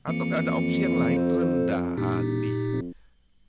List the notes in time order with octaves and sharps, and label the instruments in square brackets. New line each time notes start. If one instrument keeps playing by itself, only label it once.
[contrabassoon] F2 [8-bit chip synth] E3 A#3 C#7
[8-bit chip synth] A4 C5
[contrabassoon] E1 [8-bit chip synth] A#2 D#4 G4
[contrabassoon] F2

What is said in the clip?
Atau nggak ada opsi yang lain rendah hati?